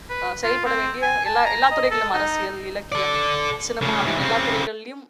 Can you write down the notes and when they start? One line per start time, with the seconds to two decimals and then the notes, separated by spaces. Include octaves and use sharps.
0.10 B4
0.44 F4
0.65 C4
1.02 G#5
1.25 A5
1.45 A#5
1.71 D#5
1.91 A4
2.14 D#4
2.92 A4 D5
3.82 C#3 A3
4.05 G#2 E3
4.20 C#3 C4